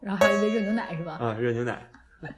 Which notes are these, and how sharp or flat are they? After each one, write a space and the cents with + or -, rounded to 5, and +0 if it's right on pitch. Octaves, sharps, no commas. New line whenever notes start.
C#5 +0 E5 -45